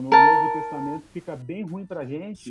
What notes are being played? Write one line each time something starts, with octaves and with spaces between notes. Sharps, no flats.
A#4 A5